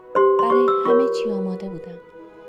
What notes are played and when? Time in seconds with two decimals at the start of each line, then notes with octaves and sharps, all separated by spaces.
0.15 G4 C5 C6
0.39 C6
0.50 G4 C5 C#6
0.68 E6
0.85 F4 A#4 C#5 C#6